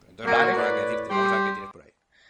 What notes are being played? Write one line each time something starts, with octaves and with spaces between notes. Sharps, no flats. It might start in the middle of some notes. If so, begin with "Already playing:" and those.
A#3 F#4
A2 B4 C#5 D5
G3 G4 C6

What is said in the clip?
Entonces Vale. no tengo nada que decirte. Vamos a ver qué tienes por ahí.